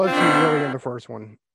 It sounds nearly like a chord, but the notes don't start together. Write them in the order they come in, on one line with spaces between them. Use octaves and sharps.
F4 C4 D4 D#3 B2